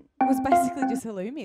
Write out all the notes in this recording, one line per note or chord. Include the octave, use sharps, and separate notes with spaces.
C4 G5
F4 F5
C4